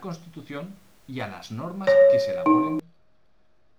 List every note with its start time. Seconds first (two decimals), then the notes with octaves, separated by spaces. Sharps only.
1.87 C#5
2.46 D#4